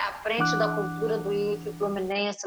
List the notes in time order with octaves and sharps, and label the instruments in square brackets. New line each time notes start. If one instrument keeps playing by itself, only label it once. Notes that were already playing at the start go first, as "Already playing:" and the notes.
[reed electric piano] E3 D4 F#5 D6 F#6